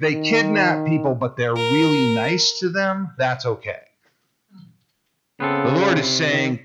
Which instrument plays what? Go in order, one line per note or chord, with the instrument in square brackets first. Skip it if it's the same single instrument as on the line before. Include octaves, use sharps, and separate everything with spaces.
[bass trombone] D#3
[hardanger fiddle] A#4
[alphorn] C#3 [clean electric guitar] B3 C4 A4
[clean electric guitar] C3
[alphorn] D#3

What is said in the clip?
they kidnap people but they're really nice to them, that's okay. The Lord is saying